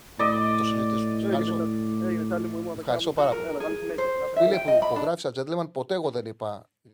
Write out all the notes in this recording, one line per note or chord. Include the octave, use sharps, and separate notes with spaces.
A2 D5 D#5
F#4
A#4
G#4
C5
E5
G5
D#5
B5
D4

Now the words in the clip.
Θα το συζητήσουμε. Έγινε, Ευχαριστώ, έγινε, μου, Ευχαριστώ πάρα πολύ. Έλα, καλή συνέχεια. Φίλε που υπογράφησα Gentleman, ποτέ εγώ δεν είπα,